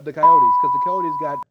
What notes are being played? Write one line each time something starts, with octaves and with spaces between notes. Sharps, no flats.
B5